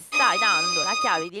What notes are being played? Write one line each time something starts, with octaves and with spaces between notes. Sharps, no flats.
D#6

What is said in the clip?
stai dando la chiave di